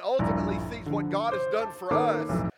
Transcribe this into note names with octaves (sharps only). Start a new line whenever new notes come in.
D#1 A#1 G2 E4 A#5
D3 F3
C5 D6
A5
D#3 A#3 C#4 A4 B4 D6
B1 F2 A2 E3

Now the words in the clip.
ultimately sees what God has done for us,